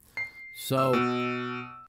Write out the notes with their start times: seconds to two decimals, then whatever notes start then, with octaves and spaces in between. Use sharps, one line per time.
0.17 C7
0.78 E6
0.93 B2